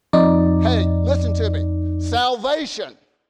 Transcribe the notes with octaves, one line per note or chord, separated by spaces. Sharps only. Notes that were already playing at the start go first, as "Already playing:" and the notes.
F2 D#4 D5